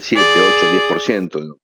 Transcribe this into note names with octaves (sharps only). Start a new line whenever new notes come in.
G#4 D5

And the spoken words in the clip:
7, 8, 10%,